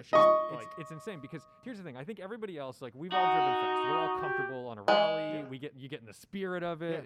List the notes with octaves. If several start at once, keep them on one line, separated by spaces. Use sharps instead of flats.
D#5 C#6
D#4 F#4
G4
G#3